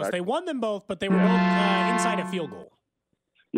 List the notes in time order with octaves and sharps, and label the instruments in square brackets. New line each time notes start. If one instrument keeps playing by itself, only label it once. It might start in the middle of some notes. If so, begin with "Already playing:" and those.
[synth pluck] F#3 [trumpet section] A3 F4